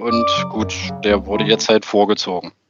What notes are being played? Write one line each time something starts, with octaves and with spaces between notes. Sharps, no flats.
F#2 D5 D6
C#3 F#3
F#2
C#3 F#3
D2
D3 A3 C#4 E4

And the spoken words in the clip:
Und gut, der wurde jetzt halt vorgezogen.